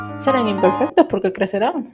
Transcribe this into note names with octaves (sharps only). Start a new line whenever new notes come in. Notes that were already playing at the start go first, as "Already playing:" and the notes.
Already playing: G#2 D6 F6
D4
G#2 C6 D#6
D4
A#5
D4 G#5 C6